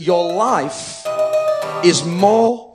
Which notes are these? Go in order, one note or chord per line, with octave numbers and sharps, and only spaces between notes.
D#5
E5
A2 E3 G#3
C3 E3 D#5
D#5
D#5
D5
D#3 G3 B3 D4 C#5
B4
C3 E3 C5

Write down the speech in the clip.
your life is more,